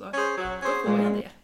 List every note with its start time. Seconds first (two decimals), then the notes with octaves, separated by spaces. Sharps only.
0.14 C#4 G#4 C5
0.38 F#3
0.62 C#4 G#4 C5
0.86 A#2 G#3